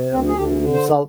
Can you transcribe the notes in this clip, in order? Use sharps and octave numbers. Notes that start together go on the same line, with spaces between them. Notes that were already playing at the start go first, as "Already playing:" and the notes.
D2 C4
G#4
D2 G4
D3
C5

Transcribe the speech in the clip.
ulusal